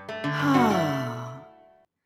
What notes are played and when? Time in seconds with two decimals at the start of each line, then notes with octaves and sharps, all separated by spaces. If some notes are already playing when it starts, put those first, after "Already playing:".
Already playing: G2
0.09 A3
0.24 D3
0.39 G2
0.54 G2 F#4
0.70 A3 E4